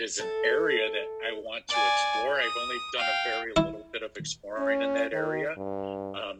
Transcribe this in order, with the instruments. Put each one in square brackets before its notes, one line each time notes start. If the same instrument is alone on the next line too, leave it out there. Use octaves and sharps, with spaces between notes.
[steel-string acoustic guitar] A4 E5
[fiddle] D5 G#5
D#6
F5 G5
[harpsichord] E4
[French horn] C#4
D#3
G2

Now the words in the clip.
is an area that I want to explore. I've only done a very little bit of exploring in that area. Um,